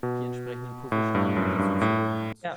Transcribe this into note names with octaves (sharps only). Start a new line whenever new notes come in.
B2
A2
G2
F#2
G2
A2